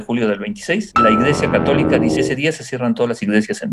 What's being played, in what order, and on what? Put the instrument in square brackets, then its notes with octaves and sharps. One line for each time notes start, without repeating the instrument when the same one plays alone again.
[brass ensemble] F#1 E2 [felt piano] E6
[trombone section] A1 D#2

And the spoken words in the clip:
julio del 26, la iglesia católica dice ese día se cierran todas las iglesias en